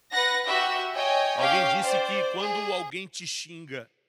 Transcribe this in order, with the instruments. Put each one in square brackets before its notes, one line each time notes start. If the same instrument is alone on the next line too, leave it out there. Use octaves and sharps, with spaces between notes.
[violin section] B4 F#5 A#6
F#4 G4 E5
C#5 D#5 G5 G#5
C#4 G4 F5 G5
C5 D5
G#4